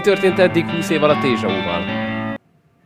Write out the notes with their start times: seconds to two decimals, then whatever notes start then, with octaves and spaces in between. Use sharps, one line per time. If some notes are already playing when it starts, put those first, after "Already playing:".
Already playing: G4
0.10 G3
0.30 A2
0.50 A2
0.69 G3
0.89 G3
1.09 A2 F#4
1.29 A2
1.49 G3 D4
1.68 G3
1.87 A2 C#4
2.07 A2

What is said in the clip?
történt eddig húsz év alatt Ézsauval?